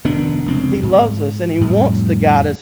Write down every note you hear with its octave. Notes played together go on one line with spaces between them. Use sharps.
F1 D#3 B3 D4
F1 C#2 C4
G#2
F2 A2 G3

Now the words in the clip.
He loves us and he wants to guide us